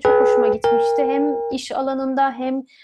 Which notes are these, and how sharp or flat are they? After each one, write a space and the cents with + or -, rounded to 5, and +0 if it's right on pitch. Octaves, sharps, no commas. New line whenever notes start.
G#4 +35 B4 +0 G5 +0
A#4 +0 G5 +40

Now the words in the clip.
Çok hoşuma gitmişti. Hem iş alanında hem